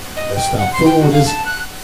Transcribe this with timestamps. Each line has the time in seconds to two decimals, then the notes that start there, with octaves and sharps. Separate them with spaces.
0.16 D#5
0.36 G5
0.58 F#5
0.73 C6
0.86 G5
1.00 F#4
1.12 F5
1.27 A5
1.46 F#6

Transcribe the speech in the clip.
let's stop fooling with this